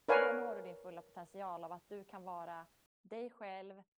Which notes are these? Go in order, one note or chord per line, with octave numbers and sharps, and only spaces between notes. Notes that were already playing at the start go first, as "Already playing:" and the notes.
A#4 B4 C#5 D5 F5 G#5